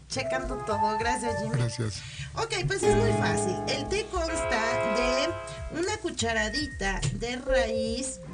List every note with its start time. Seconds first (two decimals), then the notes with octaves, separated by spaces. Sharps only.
0.21 E5
0.34 F4
0.48 G#4
0.69 A5
1.25 D5
2.83 A2 G#3 B3 D4 G#4
4.28 E4 F4 G#4 C5 E5
6.36 A#6
7.47 C5